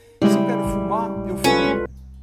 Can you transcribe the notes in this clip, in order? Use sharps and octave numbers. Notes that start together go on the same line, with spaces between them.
C#3 G3 G#3 E4
C#4 F4 A4 B4